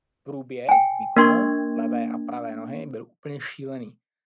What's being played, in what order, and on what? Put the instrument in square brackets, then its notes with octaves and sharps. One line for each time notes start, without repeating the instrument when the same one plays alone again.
[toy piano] G5 G#5
[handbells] A#3 D4 G#6 [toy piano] A#4 C6 C#6